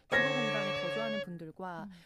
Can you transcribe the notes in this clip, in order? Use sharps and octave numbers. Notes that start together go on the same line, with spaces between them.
D3 C5 C#5 D6 E6 G#6 A#6